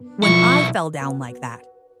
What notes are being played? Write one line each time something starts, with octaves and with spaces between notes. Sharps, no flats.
B1 F3 E4 C#6